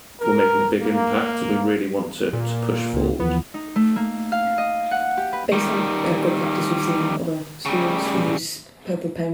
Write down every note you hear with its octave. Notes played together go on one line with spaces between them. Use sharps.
A#4
A#3
A#2
C#2
D#2 E3 F3 B3
D#4
A3
A#3
F5
D#5
F#5
G4
B4
D#3 G3
C#3 G3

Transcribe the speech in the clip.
we're making a big impact and we really want to, to push forward. Based on the uh, good practice we've seen in other schools, we use Purple Pen,